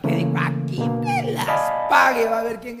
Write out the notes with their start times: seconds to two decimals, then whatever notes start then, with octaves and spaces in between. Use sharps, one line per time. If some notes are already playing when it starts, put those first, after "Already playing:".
0.04 C#3 E3 A3 A#3
0.78 B2 D3 A#3
1.48 D5 D#5 F5 G#5 A5 B5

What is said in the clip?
que dijo, aquí me las pague, va a ver quién